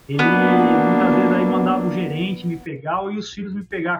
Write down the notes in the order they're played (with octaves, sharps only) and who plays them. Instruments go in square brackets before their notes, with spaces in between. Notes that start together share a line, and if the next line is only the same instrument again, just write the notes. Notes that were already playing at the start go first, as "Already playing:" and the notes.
[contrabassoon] B2 [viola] A#3 D4 [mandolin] B3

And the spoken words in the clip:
Ele muitas vezes aí mandava o gerente me pegar e os filhos me pegar.